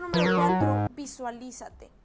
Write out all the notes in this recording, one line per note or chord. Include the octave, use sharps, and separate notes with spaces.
F3 B4
F#3 A#4
F3 A#4
F#3 F#4
G#2 D#4